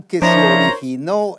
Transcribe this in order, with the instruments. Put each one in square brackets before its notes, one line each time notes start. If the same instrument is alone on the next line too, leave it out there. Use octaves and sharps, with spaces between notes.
[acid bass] F3 [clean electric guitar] D4 E4 [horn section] A#4 C5 C#5 [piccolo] A#5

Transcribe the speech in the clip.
que se originó